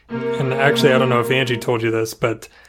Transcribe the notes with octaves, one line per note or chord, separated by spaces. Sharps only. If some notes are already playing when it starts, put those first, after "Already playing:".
C3 A#3